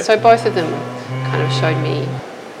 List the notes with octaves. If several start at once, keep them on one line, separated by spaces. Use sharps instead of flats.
B2
C3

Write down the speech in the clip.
so both of them kind of showed me,